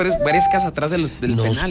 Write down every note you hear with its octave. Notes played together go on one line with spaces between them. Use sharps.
E5
D5
G5